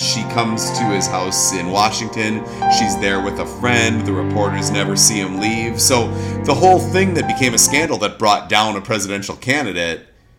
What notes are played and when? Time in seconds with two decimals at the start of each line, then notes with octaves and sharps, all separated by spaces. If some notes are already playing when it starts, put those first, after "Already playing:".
Already playing: C3 F3 A#3 F4
0.67 A5
0.77 G5
1.69 C2 A#2 G3 A#3
2.62 G5
3.54 G2 D3 G3 D4 F4
4.46 A5
5.38 G1 G2 E3 A#3 G5
7.22 A#1 A2 F3 C4 G5
7.68 A5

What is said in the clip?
She comes to his house in Washington. She's there with a friend. The reporters never see him leave. So the whole thing that became a scandal that brought down a presidential candidate